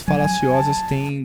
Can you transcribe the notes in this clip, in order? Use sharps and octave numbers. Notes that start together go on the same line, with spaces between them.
F#3 G#5
A5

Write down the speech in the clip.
falaciosas têm